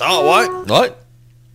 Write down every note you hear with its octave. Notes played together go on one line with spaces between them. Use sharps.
F#4